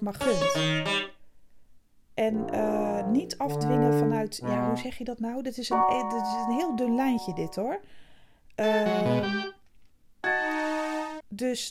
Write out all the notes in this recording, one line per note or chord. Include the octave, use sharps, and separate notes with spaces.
C#4
C#5
D#3
G3
A#1
D3
B2
F#4 D5 A#5
A4
F#3
B2
G4
D#4 F#4 D#5 A5 G#6 A6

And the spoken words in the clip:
maar gunt. En uh, niet afdwingen vanuit, ja, hoe zeg je dat nou? Dit is een, eh, dit is een heel dun lijntje, dit hoor. Uh, dus